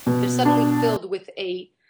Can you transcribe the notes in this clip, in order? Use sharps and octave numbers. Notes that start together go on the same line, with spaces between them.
B2
D4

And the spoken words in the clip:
they're suddenly filled with a